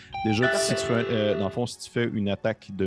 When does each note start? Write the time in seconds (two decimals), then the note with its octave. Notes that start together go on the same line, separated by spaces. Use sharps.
0.14 G5
0.42 G4 A4 E5 F#6 A6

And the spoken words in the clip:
Déjà, si tu fais, un- euh, dans le fond, si tu fais une attaque de